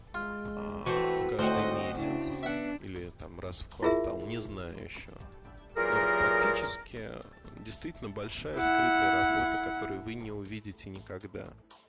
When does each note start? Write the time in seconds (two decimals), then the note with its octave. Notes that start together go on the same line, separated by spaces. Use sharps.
0.14 G#3 F4
0.86 E3 A3 C4 F#4 B4 C#6
1.39 D2 A2 C4 F#4 C5 D#5 F#5
1.98 C#3 D4 E4
2.43 B3 D4 E5 F#5
3.82 E4 F4 G#4 A#4 E5
5.76 A#2 E3 F#3 G4 G#4 A#4
8.56 E4 F#5